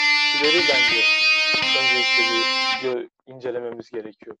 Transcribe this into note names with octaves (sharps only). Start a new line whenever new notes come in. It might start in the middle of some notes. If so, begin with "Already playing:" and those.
Already playing: D4
C4
D4
D4
D#4
C4